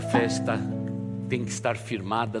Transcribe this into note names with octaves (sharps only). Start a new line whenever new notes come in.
C2 C4 G#5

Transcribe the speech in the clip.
fé está, tem que estar firmada